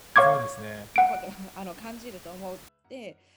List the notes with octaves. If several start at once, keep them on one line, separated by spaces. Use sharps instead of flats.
C#5 F5 C#6 D6 G#6
F#5 D7